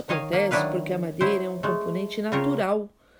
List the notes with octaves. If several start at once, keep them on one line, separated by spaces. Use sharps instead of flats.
D#3 C#5 D#5 F5 G#5
A#3
D#3 F#3 D4 E4 B4 F5
F#3 E4 C5
G#3 A3
C#3 C4 F4 A#4 C#5